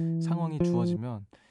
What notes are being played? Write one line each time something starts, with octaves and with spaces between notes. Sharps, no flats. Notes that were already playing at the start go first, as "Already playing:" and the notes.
Already playing: E3
F3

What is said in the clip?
상황이 주어지면